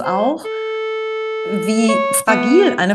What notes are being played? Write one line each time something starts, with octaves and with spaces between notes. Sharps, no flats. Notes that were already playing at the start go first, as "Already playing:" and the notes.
C5
A4
C#5
B3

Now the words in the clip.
auch, wie fragil eine